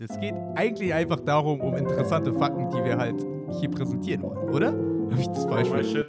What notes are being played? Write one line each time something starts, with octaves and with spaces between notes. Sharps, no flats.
G#2 E5
F3
B2
G3
E2
B2
B2
G3
F2 D#5
C#5
C3
C5
G#2 C#5
E3
C#3
F3
G2 C5
D3
C3
D#3
F2 D5
D3
F#2
C#3
G#2 C#5
C5
E3
A#4
G#2 A4
E3
G#2
F3
C#3 G#4
A#4
F#3
A4
A2